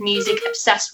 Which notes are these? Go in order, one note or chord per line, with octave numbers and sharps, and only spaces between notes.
A#4
A4
A#4